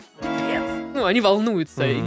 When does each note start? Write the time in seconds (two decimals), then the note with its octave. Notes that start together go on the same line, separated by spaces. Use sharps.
0.20 D#3 A#3 C#4 E4 C#5 F5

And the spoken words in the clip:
пипец! Ну, они волнуются и Мгм.